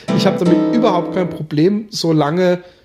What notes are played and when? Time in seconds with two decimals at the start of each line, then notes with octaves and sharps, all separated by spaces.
0.08 C3 E3 G3 A3 B3 C4
0.45 E3 F3 G3 C#4 D#4 A4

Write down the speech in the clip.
Ich habe damit überhaupt kein Problem, solange